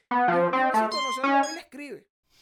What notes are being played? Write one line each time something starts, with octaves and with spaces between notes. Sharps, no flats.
B3
F3
C4
A3
C6
C#4
G#6